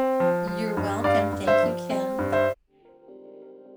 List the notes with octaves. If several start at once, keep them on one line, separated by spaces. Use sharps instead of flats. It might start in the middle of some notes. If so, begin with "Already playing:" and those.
Already playing: C4
F3
F3
G2
G2 D5 F5
G2
C5 E5
F3
C4
G2
C5 E5